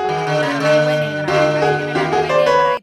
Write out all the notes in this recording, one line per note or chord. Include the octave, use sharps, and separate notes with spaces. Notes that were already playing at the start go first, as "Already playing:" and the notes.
Already playing: F#4 G#4
D#3
D3
C#3
D3
D3 F4 G4
F#4 G#4
D#3 F4 G4
F#4 G#4
C5 D5
B4 C#5